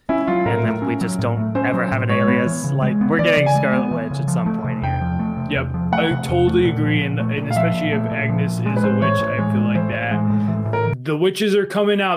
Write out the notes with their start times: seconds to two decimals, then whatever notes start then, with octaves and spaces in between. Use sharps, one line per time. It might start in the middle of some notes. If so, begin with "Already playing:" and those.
0.09 C#4 E4
0.28 F#3 F4
0.46 A2 A#4
0.63 A3
0.82 C#4
1.01 F#3
1.19 A2
1.37 A3
1.55 C#4 C5
1.74 F#3
1.92 A2
2.09 G#3 C#5
2.28 B3
2.46 E3
2.64 C#3
2.83 G#3
3.01 B3
3.19 E3 D5
3.37 C#3
3.46 G#5
3.55 G#3
3.73 B3
3.91 E3
4.11 C#3
4.28 F3
4.46 A3
4.64 C3
4.82 E2 G5
5.01 F3
5.19 A3
5.37 C3
5.55 E2
5.74 F3
5.92 A3 F#5
6.11 C3
6.29 E2
6.47 A3
6.65 A#2
6.83 F3
7.01 A#2
7.20 A3
7.38 A#2
7.51 F5
7.56 F3 E5
7.74 A#2
7.93 A3
8.11 A#2
8.29 F3
8.47 A#2
8.66 G#3
8.76 B4
8.84 A2 C5
9.02 E3 C#5
9.20 A2
9.38 G#3
9.56 A2
9.75 E3 C5
9.92 A2
10.11 G#3
10.30 A2
10.48 E3
10.66 A2
10.73 A#4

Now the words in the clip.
and then we just don't ever have an alias. Like we're getting Scarlet Witch at some point here. Yep, I totally agree, and and especially if Agnes is a witch, I feel like that the witches are coming out.